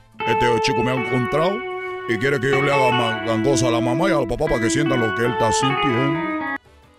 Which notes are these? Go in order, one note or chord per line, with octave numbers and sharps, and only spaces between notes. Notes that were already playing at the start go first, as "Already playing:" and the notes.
A4
F#4
F#4
A4
F#4
E4
E4
F#4
A4
G#4
F#4
G#4
E4
D#4
C#4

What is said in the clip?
Este chico me ha encontrado y quiere que yo le haga gangosa a la mamá y al papá para que sientan lo que él está sintiendo.